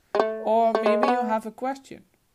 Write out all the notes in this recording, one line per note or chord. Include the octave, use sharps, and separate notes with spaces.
G#3
A3
A3
G#3
C#4
B3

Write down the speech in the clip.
Or maybe you have a question